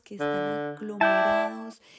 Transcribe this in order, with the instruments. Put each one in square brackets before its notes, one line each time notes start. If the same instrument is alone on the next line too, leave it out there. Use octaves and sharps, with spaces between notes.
[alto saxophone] D3
[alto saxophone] E4 [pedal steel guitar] D5 G5 A5